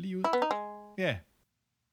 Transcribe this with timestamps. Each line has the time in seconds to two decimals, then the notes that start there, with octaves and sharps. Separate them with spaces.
0.24 E4
0.33 B3
0.42 D#4
0.51 G#3